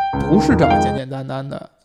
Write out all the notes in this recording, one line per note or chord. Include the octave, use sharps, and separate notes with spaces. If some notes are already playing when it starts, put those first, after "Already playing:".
Already playing: G5
C#2
D#3
F2
F5
G#3 G5